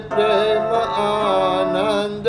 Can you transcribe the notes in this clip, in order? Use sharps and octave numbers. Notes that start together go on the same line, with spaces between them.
F3 A4 E5
G4 A4 C#5
D4 C#5 E5 B5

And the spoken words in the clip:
પ્રેમ આનંદ